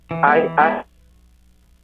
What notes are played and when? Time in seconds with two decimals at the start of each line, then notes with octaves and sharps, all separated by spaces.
0.11 E3
0.27 G#3 B3 E4 G4
0.42 E3
0.60 G#3 B3 E4 G4